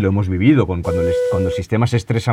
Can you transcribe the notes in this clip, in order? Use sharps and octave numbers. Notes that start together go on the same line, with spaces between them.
B4